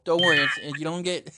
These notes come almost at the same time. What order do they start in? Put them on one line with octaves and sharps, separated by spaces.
G7 A#6 A6 D#7 F#7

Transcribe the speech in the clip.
Don't worry, it's, you don't get.